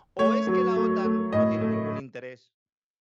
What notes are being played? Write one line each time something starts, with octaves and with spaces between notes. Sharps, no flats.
A3 C#5
F#3
A3
A3
A2 D#5
A3